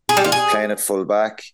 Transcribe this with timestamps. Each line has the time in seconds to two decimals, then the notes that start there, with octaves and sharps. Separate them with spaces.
0.09 G#4
0.17 G3
0.24 F4
0.32 G#4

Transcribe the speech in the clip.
He was playing at full back.